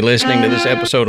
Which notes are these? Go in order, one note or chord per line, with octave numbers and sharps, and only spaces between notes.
C4
F4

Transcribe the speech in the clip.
listening to this episode